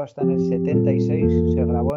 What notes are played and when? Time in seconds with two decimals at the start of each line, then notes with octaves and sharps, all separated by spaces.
0.21 F3 C4 G4
0.71 A#2 G3 C4 F4 A4
1.22 E2 E3 A#3 F4 A4